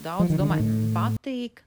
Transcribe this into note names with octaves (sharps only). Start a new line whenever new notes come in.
F3
D#3
D3
D#3
A2